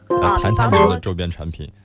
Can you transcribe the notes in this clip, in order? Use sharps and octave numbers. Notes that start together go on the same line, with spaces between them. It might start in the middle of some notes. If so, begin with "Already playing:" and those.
F4 C5 C6
G3 G#4 A5 C6 C#6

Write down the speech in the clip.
啊，谈谈你们的周边产品。